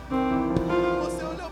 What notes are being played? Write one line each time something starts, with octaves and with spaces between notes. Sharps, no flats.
D#3 C4
E3
F3
F3 F4